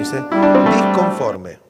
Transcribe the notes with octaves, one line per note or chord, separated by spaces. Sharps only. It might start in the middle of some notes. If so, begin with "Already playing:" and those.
Already playing: D4
G3 E4
D4
C4
A3